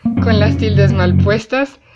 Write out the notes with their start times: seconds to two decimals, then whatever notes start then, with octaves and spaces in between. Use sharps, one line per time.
0.05 A#3
0.17 F#2 C4
0.37 C#3
0.46 C#4
0.56 F#2
0.75 C#3
0.90 A#3
0.94 F#2
1.03 F#3
1.13 C#3
1.18 F3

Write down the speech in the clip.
con las tildes mal puestas,